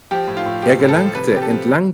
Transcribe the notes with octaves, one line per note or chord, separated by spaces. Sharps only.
F3 G4
A2
F4
A2
F3 G4
A2
A4
F3
C3 B4
C3 G4
A4
F3